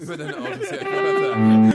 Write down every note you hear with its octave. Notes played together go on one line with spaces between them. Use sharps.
G4
A2